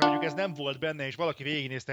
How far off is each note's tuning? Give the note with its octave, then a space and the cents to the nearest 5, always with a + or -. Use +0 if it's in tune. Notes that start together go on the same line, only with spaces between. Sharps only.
D4 +0 F4 +5 F#5 -15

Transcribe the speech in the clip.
mondjuk ez nem volt benne, és valaki végignézte